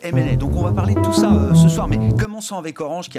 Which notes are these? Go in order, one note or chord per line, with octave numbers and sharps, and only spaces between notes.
C3
F1
D2
G#2
G2
E4
G#3
F2
E3
D1
A2
B1